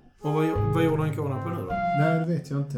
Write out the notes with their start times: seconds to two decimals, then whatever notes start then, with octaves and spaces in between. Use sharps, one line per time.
0.23 G#4
0.55 G#2 C3
1.29 C4
1.70 F3 G3 F5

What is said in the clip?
Och vad, vad gjorde han Kona på nu då? Nej, det vet jag inte.